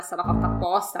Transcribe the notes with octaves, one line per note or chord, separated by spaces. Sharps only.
A1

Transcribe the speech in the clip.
stata fatta apposta,